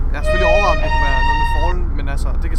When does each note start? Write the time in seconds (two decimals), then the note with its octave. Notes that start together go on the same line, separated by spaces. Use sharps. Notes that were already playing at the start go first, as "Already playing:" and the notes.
0.25 D#5
0.84 A#5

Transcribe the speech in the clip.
Jeg har selvfølgelig overvejet, om det kunne være noget med Fallen, men altså, det kan